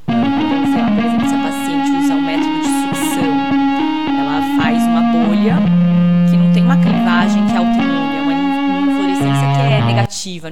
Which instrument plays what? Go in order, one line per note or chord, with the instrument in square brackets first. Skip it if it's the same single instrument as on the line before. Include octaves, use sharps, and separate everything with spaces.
[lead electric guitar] A#3
C#4
D#4
C#4
C#4
A#3
G#3
A#3
A#3
C#4
D#4
C#4
C#4
D#4
C#4
C#4
C#4
D#4
C#4
C#4
A#3
G#3
F3
G#3
F3
G#3
A#3
G#3
A#3
C#4
C#3
C#3
A#2